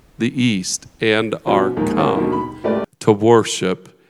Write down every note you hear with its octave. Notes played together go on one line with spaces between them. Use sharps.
B2 D3 F3 C#4 D#4 F#4
A#1 D#2 G#2 D#3
B2 C#4 F#4 A#4 A5
D#2 B2 D3 D#3
B5
C#2 A3 A#3 G4 B4 D5